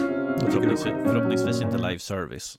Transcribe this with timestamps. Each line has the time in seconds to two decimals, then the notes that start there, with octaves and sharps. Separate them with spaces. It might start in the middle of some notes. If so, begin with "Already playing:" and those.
Already playing: C#4 F4
0.08 C3
0.28 C3
0.47 F#3 D#4
0.66 D#3 D#4
0.86 C3 D#4
1.05 A#2 C#4
1.24 F#3
1.44 A#2
1.63 A#2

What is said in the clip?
Vad tycker du? Förhoppningsvis, förhoppningsvis inte live service.